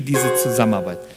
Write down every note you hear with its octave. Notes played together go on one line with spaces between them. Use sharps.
F#4 G#4 C5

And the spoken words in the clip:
diese Zusammenarbeit